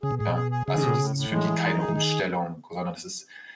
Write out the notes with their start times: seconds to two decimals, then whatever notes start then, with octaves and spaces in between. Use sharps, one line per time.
0.03 C#3 G#4
0.11 B2
0.19 A2 G#4
0.28 B2
0.35 G#4
0.52 G#4
0.67 C#3 G#4
0.75 D#3
0.83 A2 C#3
0.99 A2
1.16 A2
1.31 E3 G#3
1.47 G#4
1.64 D#4
1.80 G#4
1.89 E3
1.96 D#3 G#4